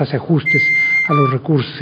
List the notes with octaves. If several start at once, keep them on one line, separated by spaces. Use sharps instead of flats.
C7
D6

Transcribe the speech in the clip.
hace ajustes a los recursos